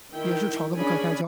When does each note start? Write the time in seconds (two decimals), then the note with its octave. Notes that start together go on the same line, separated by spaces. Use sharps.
0.12 D#3 E4 G5
0.77 C#4 D4 G#4 G#5 B5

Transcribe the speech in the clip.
也是吵得不可开交。